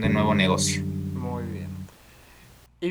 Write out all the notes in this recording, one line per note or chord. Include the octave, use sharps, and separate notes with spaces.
F#2 D3 G3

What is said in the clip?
de nuevo negocio. Muy bien. Y